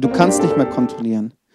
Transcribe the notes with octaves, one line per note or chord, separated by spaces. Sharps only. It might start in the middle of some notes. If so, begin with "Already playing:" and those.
A#3
C4
D4
G4
A4
A4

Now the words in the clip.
Du kannst nicht mehr kontrollieren.